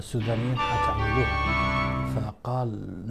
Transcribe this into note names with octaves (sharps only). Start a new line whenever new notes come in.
B2 D3
C#2 G#2 D4 B4 A5 A#5 D6
D4 G4 G5 C#6
C3 G3 E4